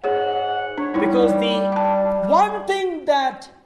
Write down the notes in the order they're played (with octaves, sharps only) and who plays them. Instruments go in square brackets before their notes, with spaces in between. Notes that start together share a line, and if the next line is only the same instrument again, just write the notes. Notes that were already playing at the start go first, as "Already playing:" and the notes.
[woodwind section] G#2 F#5 [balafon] G#4 C#5
[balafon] D4 [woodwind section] C#5
[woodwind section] G3 [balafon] D#4 E4 C#5
[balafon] G5 A5